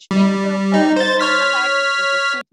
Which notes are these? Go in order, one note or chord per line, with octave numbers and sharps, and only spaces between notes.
G3
D#4
C5 A6
C#5 F6 B6